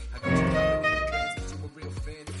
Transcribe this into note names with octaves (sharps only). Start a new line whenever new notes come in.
F2 C3 D#3 C#5
D#5
D#5
F5